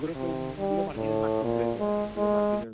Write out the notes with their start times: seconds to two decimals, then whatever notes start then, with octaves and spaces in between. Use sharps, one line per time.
0.15 C3
0.58 G3
0.96 A2
1.44 A#2
1.80 G#3
2.17 G#3